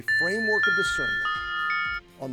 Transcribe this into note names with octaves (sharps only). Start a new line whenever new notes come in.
A6
F6
D#6
C#7